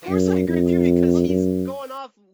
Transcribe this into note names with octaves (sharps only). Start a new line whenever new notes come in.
F#2
F2
F#2